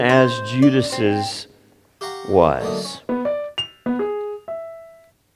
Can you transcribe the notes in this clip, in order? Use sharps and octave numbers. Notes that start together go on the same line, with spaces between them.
C5
D5
C4
G4 F5 F#5 A#5 C#6
D3 F#3 A3 A#3 D#4
C#4
B3
D5
F7
B3
G#4
E5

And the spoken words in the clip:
as Judas's was.